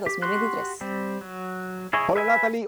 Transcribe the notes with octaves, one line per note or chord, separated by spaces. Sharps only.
G4
F#4 G4 C6 F#6
G3 C4
F#3
E4 G#4 C#5 D#5
B4 E5 G#5 B5